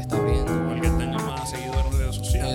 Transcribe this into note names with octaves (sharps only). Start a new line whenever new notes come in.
D#3 G#4
E2
E2
A3